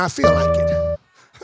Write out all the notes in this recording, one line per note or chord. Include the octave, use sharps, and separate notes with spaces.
E2 D5